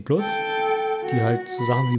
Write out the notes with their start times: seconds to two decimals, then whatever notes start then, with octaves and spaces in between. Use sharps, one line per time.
0.17 A4 G5
1.04 F#4
1.59 B5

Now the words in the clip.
Plus, die halt so Sachen wie